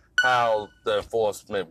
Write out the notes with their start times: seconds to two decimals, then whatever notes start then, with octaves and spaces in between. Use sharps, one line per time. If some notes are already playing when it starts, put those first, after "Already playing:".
0.18 F#6